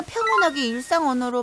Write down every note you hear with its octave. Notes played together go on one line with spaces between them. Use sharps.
E6
B6
C6
F6
A#6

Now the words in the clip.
평온하게 일상 언어로